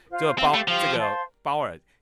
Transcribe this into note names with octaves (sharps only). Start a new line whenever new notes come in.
F4 C5 F5
C4 G4 C5 F5
A3
F3 G4 C5 F5
C5 F5 A5 C6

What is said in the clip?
就包这个包尔